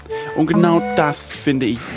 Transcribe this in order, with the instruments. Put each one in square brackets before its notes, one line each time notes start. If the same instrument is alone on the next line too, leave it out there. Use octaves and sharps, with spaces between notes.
[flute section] A4
[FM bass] G#3 [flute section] C#5 C#6
[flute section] B4 F#5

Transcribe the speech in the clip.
Und genau das finde ich